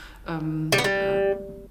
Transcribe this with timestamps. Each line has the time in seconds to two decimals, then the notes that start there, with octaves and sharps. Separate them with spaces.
0.72 G3
0.78 B3
0.84 G3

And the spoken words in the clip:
ähm, äh,